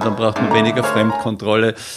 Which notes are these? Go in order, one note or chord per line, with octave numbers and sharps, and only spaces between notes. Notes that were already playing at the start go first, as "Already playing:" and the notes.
D#4 B4 C#5
G#2 A3 C#4 C5 D5 E5
D3 A#5 D6
E5
G#4 A#4 C5 C#5 F5 C6 F6
G#5 A#5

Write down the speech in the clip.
dann braucht man weniger Fremdkontrolle,